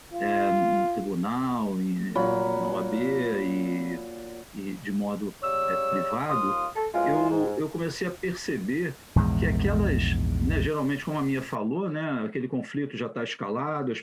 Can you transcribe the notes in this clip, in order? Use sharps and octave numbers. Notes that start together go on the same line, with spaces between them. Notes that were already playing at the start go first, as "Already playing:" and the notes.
F4
A#2 F#3 B5
C#3 G3 C#5 E6
D#2 F4 F5 C6 D#6
A4
F#2 E3 G#3 F4
G#2
A#1 E2 G#2 G#3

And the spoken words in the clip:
é, no tribunal, em, na OAB e, e de modo é, privado, eu, eu comecei a perceber que aquelas, né, geralmente, como a minha falou, né, aquele conflito já está escalado, as